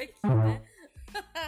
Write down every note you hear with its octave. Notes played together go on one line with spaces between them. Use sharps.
G#3
C3
A2